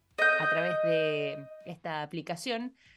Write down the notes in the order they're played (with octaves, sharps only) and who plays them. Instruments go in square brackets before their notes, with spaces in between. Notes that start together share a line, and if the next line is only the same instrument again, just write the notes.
[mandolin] D#5 G6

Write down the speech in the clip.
a través de esta aplicación,